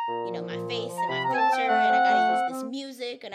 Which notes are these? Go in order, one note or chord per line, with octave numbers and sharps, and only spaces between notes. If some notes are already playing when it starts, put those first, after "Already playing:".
Already playing: A#5
A#2
F3
A#2
F3
F3
A#5
C3 B5
C4 A#5
G#5
A5
C4 G5
A3 F#5
C4
A3
C4
C4